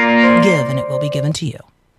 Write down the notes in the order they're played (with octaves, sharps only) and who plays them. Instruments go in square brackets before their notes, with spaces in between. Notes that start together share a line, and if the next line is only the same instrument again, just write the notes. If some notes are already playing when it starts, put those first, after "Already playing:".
Already playing: [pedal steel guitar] A#3 F4 A#4 [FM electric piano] D5
[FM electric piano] C5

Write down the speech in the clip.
Give, and it will be given to you.